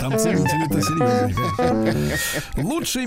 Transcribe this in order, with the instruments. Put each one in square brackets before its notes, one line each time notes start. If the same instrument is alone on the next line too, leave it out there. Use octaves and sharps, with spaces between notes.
[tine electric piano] A3
F#2
A5
G2
D#6
B3
C#6
B3
A2
D2
A#6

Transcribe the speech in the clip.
там ценители-то серьезные, конечно. Лучшей